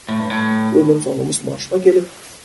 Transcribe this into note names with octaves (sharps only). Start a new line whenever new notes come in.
A2
G2
A2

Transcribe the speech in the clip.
өмірінің соңында мұсылманшылыққа келіп